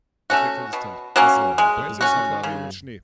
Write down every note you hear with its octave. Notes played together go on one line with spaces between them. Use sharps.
A3 C#4 F#4
B2
F#3 A#3 C#4
G#3
C#4 F#4
C#3